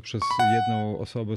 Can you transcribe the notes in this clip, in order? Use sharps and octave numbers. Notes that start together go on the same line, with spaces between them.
C#6
B5
F#5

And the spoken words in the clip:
przez jedną osobę